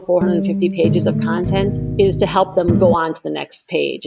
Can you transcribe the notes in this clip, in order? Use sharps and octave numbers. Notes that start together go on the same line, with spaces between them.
G3
A2 D3 D#3 G#3
A3
G#1 B2 D#3
F#2 A#2 G3 G#3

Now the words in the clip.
450 pages of content is to help them go on to the next page.